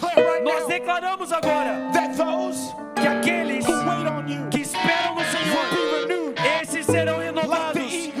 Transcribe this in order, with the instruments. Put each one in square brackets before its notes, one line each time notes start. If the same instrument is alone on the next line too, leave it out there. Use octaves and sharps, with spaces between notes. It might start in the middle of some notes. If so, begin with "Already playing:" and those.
[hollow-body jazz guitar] B4 D#5
[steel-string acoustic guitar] C4 [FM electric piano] D#5 A5
[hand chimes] A#3 D5 [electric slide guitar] G4 A4 A#4 [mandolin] G#5
[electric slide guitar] B4 [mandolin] F#5 D6
[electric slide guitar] D3
[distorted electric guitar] E4 F#4 [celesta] F#5 A#5
[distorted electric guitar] D#2 [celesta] D#5 G#6 A6
[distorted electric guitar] F3
[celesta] A#4 C#5
[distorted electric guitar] D2 [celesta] E5 B5 G#6
[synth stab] G#2 [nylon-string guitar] B4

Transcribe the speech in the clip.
Nós declaramos agora que aqueles que esperam no Senhor, be renewed. esses serão renovados,